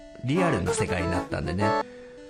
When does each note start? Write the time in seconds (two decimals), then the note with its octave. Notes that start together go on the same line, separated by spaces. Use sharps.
0.35 C#4 E4 G4 C#5
0.66 A#4
0.77 A4
0.87 A4
0.98 D4 E4 A4 E5 A5
1.13 C#4
1.29 E4
1.44 F4
1.60 D4 E4 A4 C#5 E5 A5